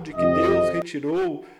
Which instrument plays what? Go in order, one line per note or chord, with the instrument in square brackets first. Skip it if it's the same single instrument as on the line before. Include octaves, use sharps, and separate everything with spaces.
[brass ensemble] F2 C3 F3 A3 C4 D#5